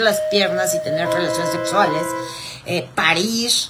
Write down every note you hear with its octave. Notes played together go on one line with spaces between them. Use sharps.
D#5
E4 B4 C5